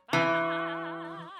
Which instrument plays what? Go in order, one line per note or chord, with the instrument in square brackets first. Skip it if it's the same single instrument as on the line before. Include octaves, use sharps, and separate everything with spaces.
[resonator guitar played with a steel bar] E3